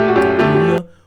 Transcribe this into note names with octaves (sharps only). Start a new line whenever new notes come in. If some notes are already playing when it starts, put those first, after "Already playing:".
Already playing: A#2 A3 G4
F#4
F#2 G4
A3 G4
G4